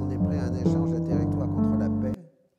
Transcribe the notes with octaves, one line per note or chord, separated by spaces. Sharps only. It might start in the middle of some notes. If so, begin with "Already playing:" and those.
Already playing: G1
F2
E3
G1
A3